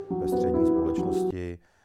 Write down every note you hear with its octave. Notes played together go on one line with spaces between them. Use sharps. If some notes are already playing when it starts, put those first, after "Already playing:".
Already playing: G4
F#3
B3
E4
G4
F#3